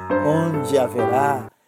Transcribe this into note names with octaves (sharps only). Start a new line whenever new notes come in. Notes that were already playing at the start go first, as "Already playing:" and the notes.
Already playing: F#2
G2 C5
G2 A4
A2 G4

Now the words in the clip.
onde haverá